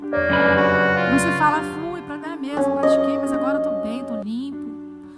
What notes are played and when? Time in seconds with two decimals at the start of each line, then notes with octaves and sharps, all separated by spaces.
0.13 F2 A#3 C#5 D5
0.29 F#2 C#3 B4
0.57 F#4
0.97 F4
2.57 C#4
2.83 D#5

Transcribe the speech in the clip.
Você fala, fui para é mesmo, pratiquei, mas agora estou bem, estou limpo.